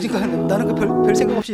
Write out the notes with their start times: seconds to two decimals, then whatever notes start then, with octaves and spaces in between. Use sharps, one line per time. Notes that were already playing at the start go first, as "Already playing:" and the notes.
0.10 B3
0.27 E3
0.36 G#4
0.44 B3
0.63 D#4 G#4
0.81 B3
0.89 F#4
0.99 A4
1.16 G#3 G#4